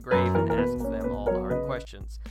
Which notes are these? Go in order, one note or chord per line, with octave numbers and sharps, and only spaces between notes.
F#2 B4
E3 A#3 A#4
A#4
B2 B4
A#3 C#4
B2 B4
F#3 B3 A#4 C#5
C#3 B4 D#5